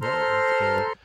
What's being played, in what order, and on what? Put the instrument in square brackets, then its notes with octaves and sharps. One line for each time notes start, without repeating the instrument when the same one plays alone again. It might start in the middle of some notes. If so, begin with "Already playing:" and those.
[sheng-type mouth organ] A4 C5 A#5 C6 F6